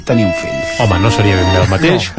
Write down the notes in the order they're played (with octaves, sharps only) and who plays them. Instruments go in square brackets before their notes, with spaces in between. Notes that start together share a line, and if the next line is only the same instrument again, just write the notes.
[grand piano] E4 [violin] E5
[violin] E5
[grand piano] D4 [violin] A#5
[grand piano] A#3
[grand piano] C#4 [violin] A#5
[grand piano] E4
G4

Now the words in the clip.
tenir un fill. Home, no seria ben bé el mateix, no.